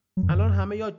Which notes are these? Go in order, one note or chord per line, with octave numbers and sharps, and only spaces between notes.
F#3
F#2
D#3
F#2